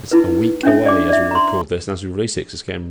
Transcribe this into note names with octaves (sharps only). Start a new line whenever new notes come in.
D#4 E4 B4
C#4 D4 E5
D5 D6
D5 E5
A#5 C6